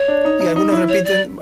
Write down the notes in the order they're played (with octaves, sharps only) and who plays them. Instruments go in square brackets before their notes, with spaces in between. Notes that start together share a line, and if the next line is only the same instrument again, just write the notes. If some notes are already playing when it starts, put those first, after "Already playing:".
Already playing: [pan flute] C#5
[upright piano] D4
D#4
D#4
D#4
E4
[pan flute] C#5
D5